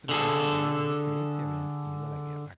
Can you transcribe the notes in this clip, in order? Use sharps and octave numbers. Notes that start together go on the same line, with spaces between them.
D3 G#4 A4